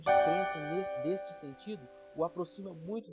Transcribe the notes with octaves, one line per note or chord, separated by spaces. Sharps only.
D5 F#5 G5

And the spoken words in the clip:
de crença neste, deste sentido o aproxima muito